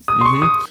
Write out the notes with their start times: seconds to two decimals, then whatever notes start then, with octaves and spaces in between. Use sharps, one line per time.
0.08 D#6
0.21 C6
0.25 C#6
0.42 D#6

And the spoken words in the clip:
Mhm.